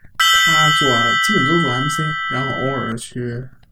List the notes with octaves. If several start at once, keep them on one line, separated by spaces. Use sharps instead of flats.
E6 G6 B6 F#7 G7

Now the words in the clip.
他做基本都做 MC，然后偶尔去